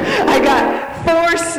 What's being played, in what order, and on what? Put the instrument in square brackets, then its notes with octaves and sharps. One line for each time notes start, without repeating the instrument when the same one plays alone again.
[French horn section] A#3 C#4 D#4 F4 G4